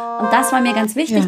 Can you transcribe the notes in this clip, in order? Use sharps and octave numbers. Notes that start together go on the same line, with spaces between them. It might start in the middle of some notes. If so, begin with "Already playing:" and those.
Already playing: A#3
C5
G#4